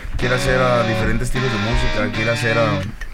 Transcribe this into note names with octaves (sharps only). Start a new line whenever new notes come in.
F#2 C#3
G3 G#3
A#3 D#4
D3 D5